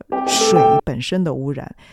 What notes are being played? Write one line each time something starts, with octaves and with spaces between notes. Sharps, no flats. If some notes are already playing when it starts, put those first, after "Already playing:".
C4 G4
G4
A3
A4
C3
G5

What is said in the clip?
水本身的污染，